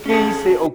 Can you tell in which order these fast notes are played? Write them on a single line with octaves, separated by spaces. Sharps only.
C#4 A4 G#4